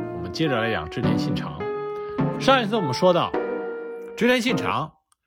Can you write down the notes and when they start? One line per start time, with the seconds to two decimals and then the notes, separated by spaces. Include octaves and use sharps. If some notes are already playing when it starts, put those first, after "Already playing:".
Already playing: A#2 F3 A3 D#4 F4
0.46 F#4
1.03 D3 F#3 B3 D4
1.60 G#4
2.18 D3 F3 A3 C4
2.77 A4
3.34 G3 B3 D#4 F#4 A#4
4.49 F3 A3 C4 D#4 A#4